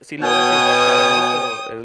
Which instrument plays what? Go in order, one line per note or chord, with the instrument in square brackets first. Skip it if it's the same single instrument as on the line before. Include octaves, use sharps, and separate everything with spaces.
[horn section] B2 G#5 [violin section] C#5 G5 D#6